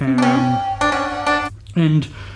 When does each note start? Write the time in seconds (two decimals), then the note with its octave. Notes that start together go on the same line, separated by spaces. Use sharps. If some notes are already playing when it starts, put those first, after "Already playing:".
0.18 D4
0.22 C#4 G5
0.81 D4
0.92 C#4 F#5
1.09 F#5
1.27 D4 F#5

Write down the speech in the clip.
Um, And